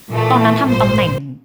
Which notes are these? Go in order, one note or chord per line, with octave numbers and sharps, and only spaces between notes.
A#2 E3 A3
G#1 A#2 G3 C5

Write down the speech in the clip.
ตอนนั้นทำตำแหน่ง